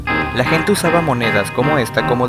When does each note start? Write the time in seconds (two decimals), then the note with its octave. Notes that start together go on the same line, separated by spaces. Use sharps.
0.07 D#2 D#3 C4 G#4
0.45 D#2 D#3 C4 G#4
0.84 D#2 D#3 C4 G#4
1.22 D#2 D#3 C4 G#4
1.60 D#2 D#3 C4
1.98 D#2 D#3 C4